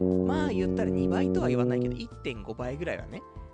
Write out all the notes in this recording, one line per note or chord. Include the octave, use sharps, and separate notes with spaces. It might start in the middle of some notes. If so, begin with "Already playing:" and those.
Already playing: F#2
F#2
B2